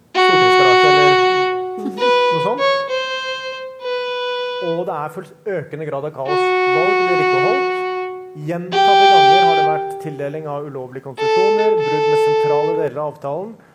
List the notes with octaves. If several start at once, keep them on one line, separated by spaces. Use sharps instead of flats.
F#4
B4
C#5
C5
B4
F#4
G4
A4
A4